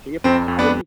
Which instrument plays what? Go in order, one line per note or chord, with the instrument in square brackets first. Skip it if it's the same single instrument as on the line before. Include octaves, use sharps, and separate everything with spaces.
[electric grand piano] F2 [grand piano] C4
[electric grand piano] F2
[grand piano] B3 D4